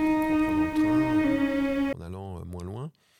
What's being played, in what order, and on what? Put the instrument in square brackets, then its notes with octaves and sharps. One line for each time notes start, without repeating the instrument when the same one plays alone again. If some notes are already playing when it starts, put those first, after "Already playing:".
Already playing: [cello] D#4
D#4
C#4